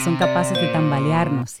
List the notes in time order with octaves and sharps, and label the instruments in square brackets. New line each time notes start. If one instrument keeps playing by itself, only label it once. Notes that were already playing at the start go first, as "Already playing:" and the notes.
Already playing: [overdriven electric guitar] C3
[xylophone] D5
[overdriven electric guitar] A#2 [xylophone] C5